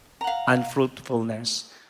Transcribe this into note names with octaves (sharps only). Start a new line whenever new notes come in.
F5 F#5 A#5